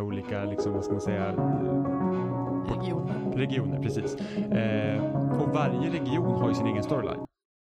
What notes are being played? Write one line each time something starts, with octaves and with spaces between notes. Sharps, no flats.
B3
B3
D#4
G#4
G#4
G#4
F#3
F#4
C#3
C#3
C#4
C#4
F#3
B2
C#4
C#4
B2
F#4
C#3
G#3
G#3
C#3
C#3
C#3
G#4
G#4
G#3
G#3
G#3
C#4
C#3
D#4
C#3
B3
C#3
F#3
C#4
C#4
B2
F#3
C#4
C#4
D#4
D#4
G#4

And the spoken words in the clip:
olika, liksom, vad ska man säga, eh, Regioner. regioner, precis. Eh, och varje region har ju sin egen storyline.